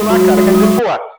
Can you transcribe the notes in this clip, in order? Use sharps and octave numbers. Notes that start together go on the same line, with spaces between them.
G#3
F#3 F#4
G#3 F#4
F#3
G#3
C#6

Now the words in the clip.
lá, cara. Quer dizer, pô,